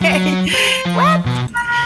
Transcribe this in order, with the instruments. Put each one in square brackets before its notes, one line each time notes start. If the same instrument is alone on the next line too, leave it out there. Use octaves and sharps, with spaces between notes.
[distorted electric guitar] F#3
C5
F3
B2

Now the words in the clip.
What?